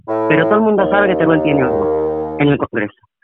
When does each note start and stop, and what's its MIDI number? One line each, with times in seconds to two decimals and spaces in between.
0.08 0.56 45
0.08 0.56 64
0.77 2.51 39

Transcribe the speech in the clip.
pero todo el mundo sabe que Teruel tiene uno en el Congreso.